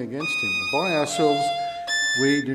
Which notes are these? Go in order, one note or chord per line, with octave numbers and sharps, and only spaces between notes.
D#6
F5
A6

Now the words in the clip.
against Him. By ourselves, we do